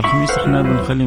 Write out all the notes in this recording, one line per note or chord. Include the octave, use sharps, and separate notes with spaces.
E4 E5 B5 C#6
A4 B4 C5 F5 F#5
G3 F4 F#4
F#3 E4 B4 C5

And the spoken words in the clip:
الخميس إحنا بنخليه